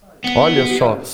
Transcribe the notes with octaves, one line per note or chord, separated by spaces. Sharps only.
B3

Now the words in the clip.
Olha só,